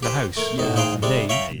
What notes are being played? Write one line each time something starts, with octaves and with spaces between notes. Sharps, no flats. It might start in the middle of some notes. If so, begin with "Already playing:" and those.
G4 B4 C5
A3 A#4
A2 D#4
D#4 G#4 C5 F5 G5
C3 G3 G#3 D4
C#5 E5 F5 G5 A#5 B5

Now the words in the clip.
naar huis. Zo Ja, van, nee, nee.